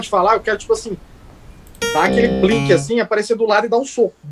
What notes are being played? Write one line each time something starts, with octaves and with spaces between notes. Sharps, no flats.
A#4
C2
C#3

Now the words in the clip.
de falar, eu quero, tipo assim, dar aquele blink assim, aparecer do lado e dar um soco.